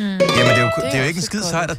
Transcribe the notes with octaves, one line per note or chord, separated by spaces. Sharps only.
C#5
D6
D#5
E5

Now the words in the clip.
Jamen, det er jo, det det det er er jo ikke en skid sejt at